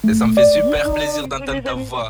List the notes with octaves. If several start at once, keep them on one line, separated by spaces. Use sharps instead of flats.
A3
D5